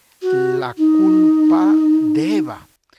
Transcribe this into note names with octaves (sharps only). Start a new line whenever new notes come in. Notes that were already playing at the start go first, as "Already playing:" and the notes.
F#4
D#4